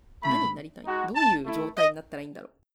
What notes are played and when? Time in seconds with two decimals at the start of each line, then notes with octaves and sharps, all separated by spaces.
0.22 A3 E4 B5
0.85 G#3 D#4 F#4
1.16 A5
1.46 A3 E4
1.78 D#5